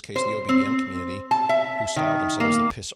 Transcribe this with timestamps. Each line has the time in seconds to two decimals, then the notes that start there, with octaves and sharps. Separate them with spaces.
0.16 C5
0.49 C4
1.31 A5
1.49 E5
1.96 D#3
2.40 A#3